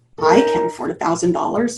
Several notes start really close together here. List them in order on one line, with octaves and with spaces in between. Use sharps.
A4 A#4 D#4 C4 C#4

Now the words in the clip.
I can't afford a thousand dollars.